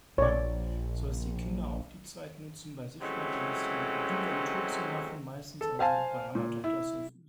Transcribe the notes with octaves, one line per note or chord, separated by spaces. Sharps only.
A#1 C#5 D5
C3 E3 F#3 G#3 A3 C#4
A4
C5 F5 G#5 A5
A#2
E4